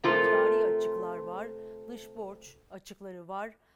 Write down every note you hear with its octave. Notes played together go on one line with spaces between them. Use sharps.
C3 A3 F4 A4 A#4 C5